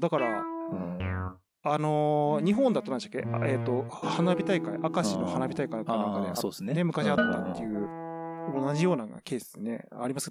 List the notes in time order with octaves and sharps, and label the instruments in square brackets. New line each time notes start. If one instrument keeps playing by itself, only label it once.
[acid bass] E4
F#2
[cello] G#3
A#2
[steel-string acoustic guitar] C#3 E3 B3 D#4
[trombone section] B1 [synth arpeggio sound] A#3 D#5 F#6
[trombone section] E3
D4